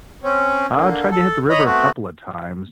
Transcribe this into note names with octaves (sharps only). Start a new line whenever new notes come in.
C4 C#4
D3 A#3
A4
C#5 D#5 A#5 B5
A3 B3 C4 F#4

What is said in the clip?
I uh, tried to hit the river a couple of times.